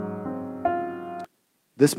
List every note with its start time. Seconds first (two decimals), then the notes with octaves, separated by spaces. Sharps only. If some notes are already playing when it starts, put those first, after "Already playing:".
Already playing: G#2 F#3
0.25 C4
0.65 F4